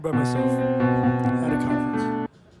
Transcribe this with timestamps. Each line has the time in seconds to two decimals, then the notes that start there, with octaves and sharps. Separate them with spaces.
0.13 B2
0.35 C4
0.58 C4
0.80 B2
1.03 B2
1.25 B2
1.48 D4
1.70 D4
1.93 A3